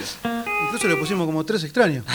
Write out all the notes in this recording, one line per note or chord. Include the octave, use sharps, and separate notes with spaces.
A#3
G#4
G4
F#4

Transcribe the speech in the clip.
hecho. Incluso le pusimos como tres extraños.